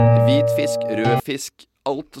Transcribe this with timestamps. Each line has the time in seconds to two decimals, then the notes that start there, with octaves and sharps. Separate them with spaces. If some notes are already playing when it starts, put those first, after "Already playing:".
Already playing: A#2
1.04 C3